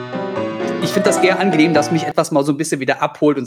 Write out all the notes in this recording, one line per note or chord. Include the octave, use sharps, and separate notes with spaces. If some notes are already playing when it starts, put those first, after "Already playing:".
Already playing: B2
G3 C4
A2 C#5
F3 G#3 B3
B2 D5
D#5
G3 C4 E4 E5
F#5
F#3
A#3 D#4
A#2 F#5